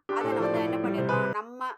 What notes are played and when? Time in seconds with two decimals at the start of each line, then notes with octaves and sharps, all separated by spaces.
0.09 D4 G4
0.21 A4
0.24 A2
0.32 C5
0.39 F3 D5
0.53 A2 D5
0.68 A2
0.84 G3
0.98 C3 C5
1.09 C3 B4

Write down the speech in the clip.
அதை நான் வந்து என்ன பண்ணிடுறோம் நம்ம